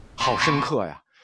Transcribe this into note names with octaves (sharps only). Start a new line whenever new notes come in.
A#2
B2